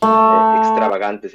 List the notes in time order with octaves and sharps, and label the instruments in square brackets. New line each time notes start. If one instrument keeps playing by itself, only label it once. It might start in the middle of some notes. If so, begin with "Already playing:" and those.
[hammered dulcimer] A3